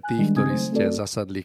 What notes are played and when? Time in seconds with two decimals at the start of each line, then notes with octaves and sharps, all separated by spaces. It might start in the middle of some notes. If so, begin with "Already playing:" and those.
0.03 G#5 F#6
0.18 D#3 G3 G#3 D4
0.36 C#3 C4 D#4 G#5 D#6 G#6
0.50 F#3 A3 C5
0.72 A3 C4 F#4 A4 D5